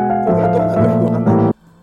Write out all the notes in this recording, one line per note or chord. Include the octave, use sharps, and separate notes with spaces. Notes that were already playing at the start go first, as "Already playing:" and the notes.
Already playing: B2 G#3 F#5 G#5
F5
A2 F3 A3 E5
F5
E5
A#2 F3 A3 E5
A2 E3 G3 A#3